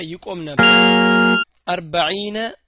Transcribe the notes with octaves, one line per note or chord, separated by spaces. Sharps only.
F#3 A#3 G#4 F6 F7